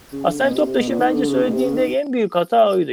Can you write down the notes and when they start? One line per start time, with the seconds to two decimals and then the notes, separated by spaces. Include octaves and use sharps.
0.12 C#3
0.27 D3
0.41 B2
0.56 C3
0.67 C3
0.77 B2
0.88 A#2
0.99 D#3
1.14 D3
1.28 C#3
1.42 G#2
1.48 B2
1.53 C3
1.64 C#3
1.75 D#3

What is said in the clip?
Hasan Toptaş'ın bence söylediğinde en büyük hata oydu.